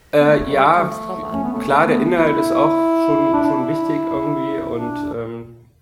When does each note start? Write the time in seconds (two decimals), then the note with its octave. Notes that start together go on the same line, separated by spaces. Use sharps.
0.20 B3
0.25 A3
1.34 C#4
1.43 B3
1.53 A3
1.69 A3
1.85 B3
2.17 E4
3.34 D4
3.45 E4
4.74 D4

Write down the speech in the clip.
Äh, ja, klar, der Inhalt ist auch schon, schon wichtig irgendwie und ähm,